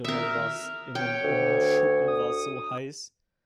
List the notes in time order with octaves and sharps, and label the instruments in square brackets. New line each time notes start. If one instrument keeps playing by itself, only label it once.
[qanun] A#4 E5 [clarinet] D#6
[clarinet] F6
[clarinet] C#5 [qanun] G5
[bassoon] D2
[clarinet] D#6